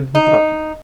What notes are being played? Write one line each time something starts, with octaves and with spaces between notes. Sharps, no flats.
D#4